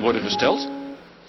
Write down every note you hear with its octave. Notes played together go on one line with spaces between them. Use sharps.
F4
C4
G#3
G#4
C#4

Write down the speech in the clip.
worden gesteld?